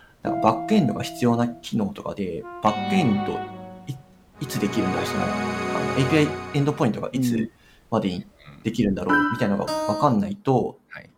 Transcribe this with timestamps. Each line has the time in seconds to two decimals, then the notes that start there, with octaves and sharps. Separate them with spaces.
0.27 E4 F5
2.39 F4
2.68 G#2 G3 A#3 F#4
3.44 F#3
4.31 F#2 B2 G#3 F#4 D#6 C#7
9.09 D4 B5 E6 F#6 G6
9.68 D#4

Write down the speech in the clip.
なんかバックエンドが必要な機能とかで、バックエンドいいつできるんだろう、そはい。の、あの API エンドポイントがいうつん。までにできるんだろうみたいなのが分かんないと、はい。